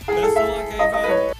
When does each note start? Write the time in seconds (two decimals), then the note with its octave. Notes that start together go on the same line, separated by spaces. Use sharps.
0.08 G#4
0.23 A4
0.36 E5
0.79 D#5
0.93 D#5
1.04 B4
1.08 C#5